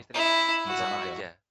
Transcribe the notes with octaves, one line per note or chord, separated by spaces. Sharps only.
E4
F#4